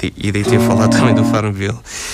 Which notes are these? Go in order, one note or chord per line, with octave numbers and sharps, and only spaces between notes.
A#2 F#4
D#4
C#4
D#4
C#4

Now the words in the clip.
e daí, ter falado também do Farmville.